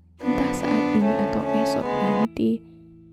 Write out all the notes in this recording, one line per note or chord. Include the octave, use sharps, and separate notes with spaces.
F#2 D3 F3 B3 D4
B3 D4
D2 D3 F3 A3 C#4
A3 C#4
D2 C#3 F3 G#3 B3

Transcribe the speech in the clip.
entah saat ini atau esok nanti,